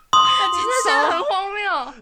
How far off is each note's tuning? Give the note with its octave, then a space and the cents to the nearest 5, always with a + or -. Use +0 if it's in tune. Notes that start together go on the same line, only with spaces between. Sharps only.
C6 +0 D#6 +0